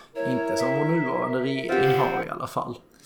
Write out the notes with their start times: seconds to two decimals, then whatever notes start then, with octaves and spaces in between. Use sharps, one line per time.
0.16 E4 A#4 C#5
0.57 E5
1.69 C4 F4 G4 F#5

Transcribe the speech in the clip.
Inte som vår nuvarande regering har i alla fall.